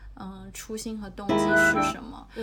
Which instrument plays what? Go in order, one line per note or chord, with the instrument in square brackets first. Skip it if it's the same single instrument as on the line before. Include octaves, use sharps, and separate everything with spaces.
[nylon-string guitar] D#2 G#3 E4
[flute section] E5 F#6
D4 G5 E6